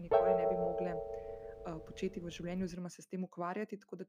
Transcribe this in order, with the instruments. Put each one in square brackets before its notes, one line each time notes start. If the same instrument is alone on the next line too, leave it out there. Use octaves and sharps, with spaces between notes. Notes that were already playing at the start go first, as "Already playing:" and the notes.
[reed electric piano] A4 A#4 C#5 E5 G5